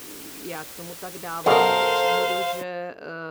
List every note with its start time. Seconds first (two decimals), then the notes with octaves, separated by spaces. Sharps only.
1.46 F#2 B2 A4 A#4 C5 F5